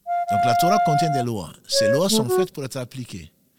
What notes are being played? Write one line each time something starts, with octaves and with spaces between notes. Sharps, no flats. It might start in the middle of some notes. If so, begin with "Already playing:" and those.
F5
F5
C#5
A3
F#4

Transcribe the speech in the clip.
Donc la Torah contient des lois. Ces lois sont faites pour être appliquées.